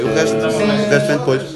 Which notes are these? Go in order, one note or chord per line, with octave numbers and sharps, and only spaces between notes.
A2
G#3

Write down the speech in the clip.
E o resto, o resto vem depois.